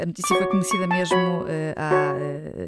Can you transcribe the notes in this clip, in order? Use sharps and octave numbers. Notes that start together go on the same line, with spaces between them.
D6
F#4 C#5 C#6
D6
C#6
A5
F#4 C#5 B5
F#4 C#5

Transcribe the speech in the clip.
a notícia foi conhecida mesmo uh, há uh,